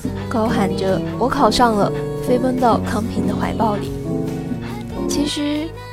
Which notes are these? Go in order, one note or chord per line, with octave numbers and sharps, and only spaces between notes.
G2
D#3 G3 A#3
E3
G3 C4 E4
D3
F#3 A3 D4 F4
F#2
C#3 F#3 B3 D4
C#3
E3 A3 C4
A#2
G3 A#3 C#4 F4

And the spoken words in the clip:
高喊着“我考上了”，飞奔到康平的怀抱里。其实，